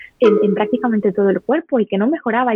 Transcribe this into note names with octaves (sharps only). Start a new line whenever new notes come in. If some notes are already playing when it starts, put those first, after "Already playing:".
E4 G#4 A4